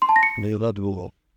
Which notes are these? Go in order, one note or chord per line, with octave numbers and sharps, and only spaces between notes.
C6
A5
A#6
C#7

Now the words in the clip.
ליראת בוראו.